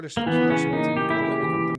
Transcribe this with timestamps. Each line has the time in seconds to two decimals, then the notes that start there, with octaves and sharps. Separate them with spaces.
0.17 A#3
0.26 E3 B3
0.50 C#3 C#4
0.73 A#3 D#4
0.96 A#3 G4
1.10 E4
1.20 C#3 G4
1.43 E3